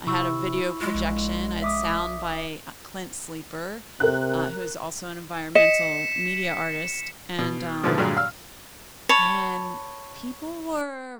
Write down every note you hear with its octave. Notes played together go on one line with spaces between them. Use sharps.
C3 E4 C#6 E6
G#3 F4
A#1
E5 D6 D#6
C3 A#4 F#6
D#5 B6 C#7 E7
B2
G#2 B2 D3 F3 A3 B3
G2 A#2 D3 F#3 G#3
F5 E6 F6
C#5 A5 B5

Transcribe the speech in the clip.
I had a video projection. I had sound by Clint Sleeper, uh, who is also an environmental media artist, and um, and people were